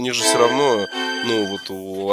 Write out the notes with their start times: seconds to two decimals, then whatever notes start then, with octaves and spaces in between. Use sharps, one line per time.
0.21 C4 E4 A4 G6
0.92 C4 F#4 A4 G6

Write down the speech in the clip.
них же все равно, ну, вот у